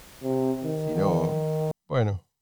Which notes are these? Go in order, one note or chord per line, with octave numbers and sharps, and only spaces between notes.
C3
D#3